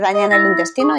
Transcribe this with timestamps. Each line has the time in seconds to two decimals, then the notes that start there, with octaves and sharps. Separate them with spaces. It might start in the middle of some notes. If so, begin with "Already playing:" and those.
0.13 D#5
0.31 E4 E6 A6 A#6
0.80 G#4 C#6 D#6